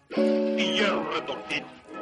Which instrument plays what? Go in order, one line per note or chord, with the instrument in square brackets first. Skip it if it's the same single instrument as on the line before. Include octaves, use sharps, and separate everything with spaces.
[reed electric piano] A3 D4 F#4 C#5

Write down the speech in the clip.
Y hierros retorcidos.